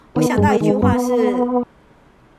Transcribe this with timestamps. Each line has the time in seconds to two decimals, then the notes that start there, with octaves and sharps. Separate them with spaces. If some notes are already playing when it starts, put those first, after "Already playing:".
0.16 D#3 B3
0.37 G2 G#3
0.61 D#3 G#3
0.82 G2 B3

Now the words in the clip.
我想到一句话是：